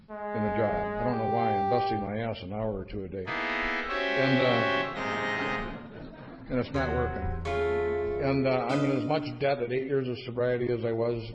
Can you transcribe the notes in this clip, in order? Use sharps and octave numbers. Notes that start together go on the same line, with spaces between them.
G#3
G4
A#3 B3 D#4 E4 G#4 A4
C#4 F#4 G4 C5 C#5 E5
G#2 C3 G#3 D#5 A#6
D#2 C3 F#3 F#5
E2
C#3 A3 F4
D4 B4 D#5 F5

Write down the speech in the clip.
in a job. I don't know why. I'm busting my ass an hour or two a day. And, uh, and it's not working. And uh, I'm in as much debt at eight years of sobriety as I was